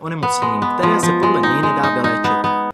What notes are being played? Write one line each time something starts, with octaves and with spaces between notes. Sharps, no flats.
B3
G#3
B3
F3
F3
G#3
D#4
G#3
D#4
D#4
B3
B3